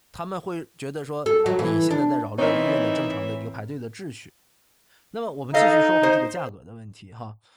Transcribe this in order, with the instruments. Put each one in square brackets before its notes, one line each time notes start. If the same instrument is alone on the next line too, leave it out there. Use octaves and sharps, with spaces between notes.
[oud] A4
F#3
E3
D4
[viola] E3 E5 [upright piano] C4 A#4 [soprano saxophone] D#4 [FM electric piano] C#5
[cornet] D#4 [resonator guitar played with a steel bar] A4 D#5 F5
[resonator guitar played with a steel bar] C5